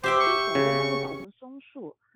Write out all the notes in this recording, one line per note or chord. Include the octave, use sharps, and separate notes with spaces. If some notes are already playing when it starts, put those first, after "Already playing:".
G4 C5 E5 G5
C#6
C#3